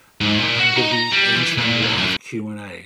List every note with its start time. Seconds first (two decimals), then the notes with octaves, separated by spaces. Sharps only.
0.21 G#2
0.39 A#2
0.59 F#4
0.77 D#4
0.92 A#5
1.12 G3
1.35 E3
1.58 A#2
1.82 B1
1.98 F#2